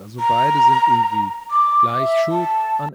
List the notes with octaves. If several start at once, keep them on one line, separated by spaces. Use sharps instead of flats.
A#5
D6
E5
A5